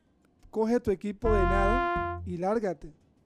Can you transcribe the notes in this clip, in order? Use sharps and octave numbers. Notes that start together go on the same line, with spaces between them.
F1 F4
F2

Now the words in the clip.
coge tu equipo de nada y lárgate,